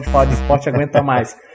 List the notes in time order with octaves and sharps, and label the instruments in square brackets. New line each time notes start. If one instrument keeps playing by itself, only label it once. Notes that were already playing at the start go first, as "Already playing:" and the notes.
[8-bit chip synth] C2